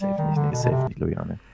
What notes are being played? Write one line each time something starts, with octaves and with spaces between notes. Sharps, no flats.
G3
D#3
D3
B2
B2
C3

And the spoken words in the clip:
safe nicht. Nee, safe nicht, Loyane.